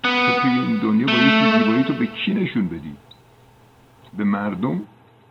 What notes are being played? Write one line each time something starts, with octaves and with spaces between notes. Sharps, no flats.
B3
A3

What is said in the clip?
تو توی این دنیا بایستی زیبایی تو به کی نشون بدی؟ به مردم